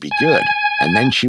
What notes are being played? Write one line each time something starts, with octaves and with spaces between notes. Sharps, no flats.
G#5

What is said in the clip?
be good, and then she